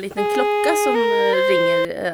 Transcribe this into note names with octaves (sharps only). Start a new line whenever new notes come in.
G#4
A#4
C5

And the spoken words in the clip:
liten klocka som eh, ringer.